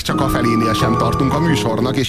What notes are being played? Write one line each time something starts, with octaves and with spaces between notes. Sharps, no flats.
G#2 D#3 F#3 D#6
D6
D6
D6
E2 B2 G#3 C#6
D6
D6
A#5
G#2 F3 G#3